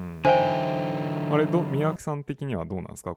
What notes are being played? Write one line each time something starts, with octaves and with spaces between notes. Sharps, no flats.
D3 E3 F#3 D#4 C5 E5 G5 G#5